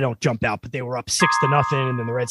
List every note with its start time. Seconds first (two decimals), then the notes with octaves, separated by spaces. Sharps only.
1.20 A#5 C6 D6 D#6 G#6 C7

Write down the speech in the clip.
don't jump out, but they were up six to nothing. And then the Red